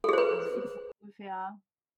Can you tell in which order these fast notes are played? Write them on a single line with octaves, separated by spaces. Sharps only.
A4 G#4 C5 B4